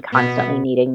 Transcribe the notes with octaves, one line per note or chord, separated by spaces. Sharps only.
B2 B3